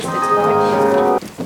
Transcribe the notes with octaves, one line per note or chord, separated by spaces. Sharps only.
C4 D#4
G#4 D#5
G#2 D#3 A#3
C#3 G4
F#3 B3